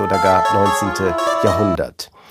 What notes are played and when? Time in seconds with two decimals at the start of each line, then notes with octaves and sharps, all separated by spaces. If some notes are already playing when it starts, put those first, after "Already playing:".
Already playing: A4
0.14 F5
0.25 E5
0.45 C#5
0.65 G#4 C#5
0.86 F4
1.06 E4
1.18 C#5
1.27 D5
1.47 D#5